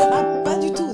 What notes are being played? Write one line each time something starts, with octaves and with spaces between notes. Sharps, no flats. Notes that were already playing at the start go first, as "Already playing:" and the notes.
Already playing: D4 G4
E3
G3
G3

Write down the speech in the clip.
Ah, pas du tout.